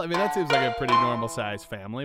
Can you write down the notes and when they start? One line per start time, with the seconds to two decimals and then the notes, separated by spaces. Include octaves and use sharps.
0.14 D3
0.50 A#4 F5
0.88 E3 C6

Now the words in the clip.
I mean, that seems like a pretty normal size family.